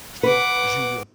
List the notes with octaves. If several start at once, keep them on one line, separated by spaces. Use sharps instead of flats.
B4 F#5 D6